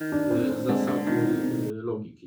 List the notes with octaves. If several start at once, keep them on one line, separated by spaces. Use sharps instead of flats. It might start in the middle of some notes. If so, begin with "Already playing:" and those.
Already playing: D#3
D4
C4
C4
D3 G#3
D3 G#3
B2 D#3
C4
B2